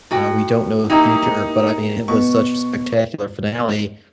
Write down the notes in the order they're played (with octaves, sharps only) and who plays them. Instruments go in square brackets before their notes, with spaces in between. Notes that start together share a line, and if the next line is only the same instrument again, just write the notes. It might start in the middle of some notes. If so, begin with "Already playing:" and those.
[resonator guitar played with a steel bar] A2 F#4 G5
[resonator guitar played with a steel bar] A#3 E4 G4 [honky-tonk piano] D#4
[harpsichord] B2 [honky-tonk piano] C#6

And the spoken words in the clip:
Uh, we don't know the future, but I mean, it was such a spectacular finale,